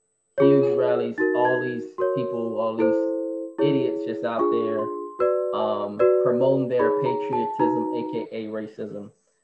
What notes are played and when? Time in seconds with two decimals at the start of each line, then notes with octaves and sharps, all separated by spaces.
0.38 F4 G#4 C#5
1.18 D#4 F#4 A#4 A6
1.45 G#6
1.98 F#4 A#4 C#5 C6
2.79 E4 A4 C5
3.59 E4 G#4 C#5
4.39 D4 F4 G#4 C#6
4.79 C6
5.19 F#4 B4 D5
5.99 F#4 B4 D5
6.79 D#4 G#4 C#5 B5
7.06 A#5
7.33 A5
7.59 D#4 F#4 B4 A#5